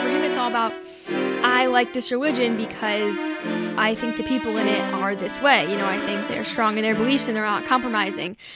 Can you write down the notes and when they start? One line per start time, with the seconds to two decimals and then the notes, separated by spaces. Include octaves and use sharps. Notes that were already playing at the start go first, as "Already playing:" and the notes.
Already playing: F#3 B3 D4 E4 F#4
1.07 D#3 G3 C4 F4 G4
2.24 D#3 G3 C4 E4 F#4
2.81 D#4 F4
3.40 F3 A3 D4
3.98 D#4
4.57 G3 C4
5.15 D4 E4
5.74 F3 G#3 C#4
6.90 E3 A3 D4
7.47 D#4 F4